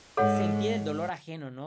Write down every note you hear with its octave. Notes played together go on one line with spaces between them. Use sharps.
G#2 A4 C#5 F#5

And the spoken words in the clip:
sentir el dolor ajeno, ¿no?